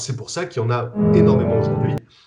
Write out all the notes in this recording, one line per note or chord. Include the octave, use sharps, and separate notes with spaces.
F#2 A#2 E3 G#3
D3 G3